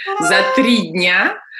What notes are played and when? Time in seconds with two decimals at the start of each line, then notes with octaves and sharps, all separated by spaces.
0.07 G4
0.15 G#4
0.23 F5
0.31 C5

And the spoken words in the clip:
за три дня